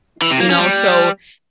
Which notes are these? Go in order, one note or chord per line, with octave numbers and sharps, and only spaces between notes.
E3
C3
A#3
C#4
G3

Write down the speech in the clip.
you know mm-hmm. so